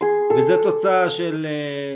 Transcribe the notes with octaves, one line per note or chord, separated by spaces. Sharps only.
G#4 C6
A4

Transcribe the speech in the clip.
וזה תוצאה של...